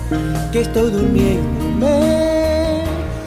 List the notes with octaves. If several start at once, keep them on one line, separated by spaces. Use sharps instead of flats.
D#3 F5 G6
C#2 C3 A#3